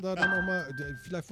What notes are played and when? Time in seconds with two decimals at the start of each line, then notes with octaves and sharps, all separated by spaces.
0.22 G6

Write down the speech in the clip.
da dann auch mal. Vielleicht